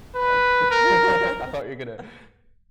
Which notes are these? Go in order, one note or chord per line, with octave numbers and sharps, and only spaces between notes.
B4
A#4